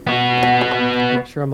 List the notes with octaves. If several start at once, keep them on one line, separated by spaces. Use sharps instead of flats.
B3 F#4